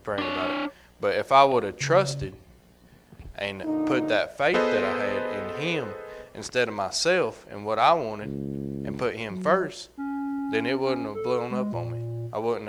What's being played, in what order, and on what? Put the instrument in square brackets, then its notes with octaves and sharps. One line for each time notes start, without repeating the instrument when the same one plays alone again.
[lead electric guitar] D4 C#5
[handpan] C#3
[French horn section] A#2 D3 D#4
[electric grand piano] B3 G#4 A4 B4 C5 D#5
[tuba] C#2
F#3
[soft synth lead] C#4
C#4
A4
G#3
A#2